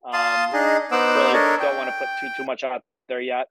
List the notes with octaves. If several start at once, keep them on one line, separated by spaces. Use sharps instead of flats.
F5 A5 C6 D#6
D4 D#4 G#4 D#5
B3 D#4 C5 F#5 D6 E6
D4 A4 A#4 C#5 D#5
G5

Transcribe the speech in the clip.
Um, really don't want to put too too much out there yet.